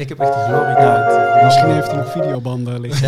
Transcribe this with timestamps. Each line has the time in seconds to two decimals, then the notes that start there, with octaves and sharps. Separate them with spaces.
0.19 C#3 F5
0.48 F#3 A#3 F#5
0.76 C#3 F5
1.04 F#3 A#3
1.33 C#3
1.61 F#3 A#3
1.90 C#3 D#5
2.18 F#3 D#5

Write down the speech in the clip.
ik heb echt die glorietijd eh, van dat Misschien heeft hij nog videobanden liggen.